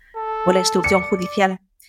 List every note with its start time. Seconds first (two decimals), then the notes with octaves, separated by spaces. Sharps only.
0.15 A4
0.84 D5 C#7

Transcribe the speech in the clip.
o la instrucción judicial,